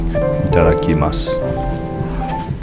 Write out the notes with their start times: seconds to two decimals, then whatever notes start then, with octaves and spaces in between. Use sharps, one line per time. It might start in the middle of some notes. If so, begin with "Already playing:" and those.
Already playing: E2
0.15 D5
0.22 D3 C5
0.52 D3 A4
0.59 C5
0.66 A4
0.82 E2
1.12 E3
1.27 C5
1.42 C3 D5
1.57 G5
1.71 E2
2.01 E2
2.21 G5
2.32 A2 A5